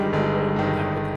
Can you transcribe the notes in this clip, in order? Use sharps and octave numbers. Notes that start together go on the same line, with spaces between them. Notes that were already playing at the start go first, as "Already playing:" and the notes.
Already playing: G1 G2 D#3 G3 G#3 D4 D#4
G1 G#3
G2 D#3